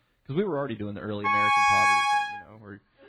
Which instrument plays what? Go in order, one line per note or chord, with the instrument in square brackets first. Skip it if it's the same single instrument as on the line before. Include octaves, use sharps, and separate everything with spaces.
[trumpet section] G#5 [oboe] C#6